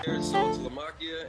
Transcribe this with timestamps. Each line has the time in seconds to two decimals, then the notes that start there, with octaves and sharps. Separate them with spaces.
0.06 D3 F3 A3
0.34 G4
0.42 A4